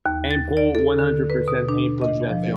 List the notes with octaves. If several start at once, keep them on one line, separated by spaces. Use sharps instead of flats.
D#2
A6
D5
A4
D3
B4
B2
D4
D#5
F3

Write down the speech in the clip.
Puis impro, 100% toujours de improvisation.